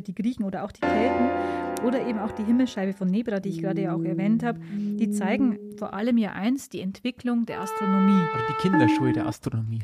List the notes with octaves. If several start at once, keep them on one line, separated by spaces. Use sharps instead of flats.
F2 G#3 D4 F4 F#4 B4
E3
G#3
A4
D#4